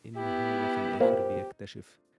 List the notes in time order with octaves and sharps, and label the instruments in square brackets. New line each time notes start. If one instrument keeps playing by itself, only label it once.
[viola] B3 E4 [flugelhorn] G4
[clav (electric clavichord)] A#2 A#3 [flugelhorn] G4 [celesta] C5